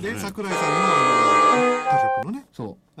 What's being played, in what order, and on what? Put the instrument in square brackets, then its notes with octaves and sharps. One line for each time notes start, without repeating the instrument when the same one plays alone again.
[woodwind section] D2 G2 D6 [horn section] D#3 G#4
[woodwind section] B3
C5 G5